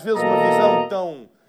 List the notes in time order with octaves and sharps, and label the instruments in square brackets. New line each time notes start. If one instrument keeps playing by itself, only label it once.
[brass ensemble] E2 B2 A#3 A4 D#5 A#5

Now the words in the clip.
vezes uma visão tão,